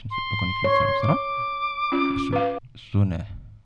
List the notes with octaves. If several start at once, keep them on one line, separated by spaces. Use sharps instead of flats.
C6
C#5
D6
C#4 F4
B4 F5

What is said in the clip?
በ connection የምትሰራው ስራ እሱን እሱን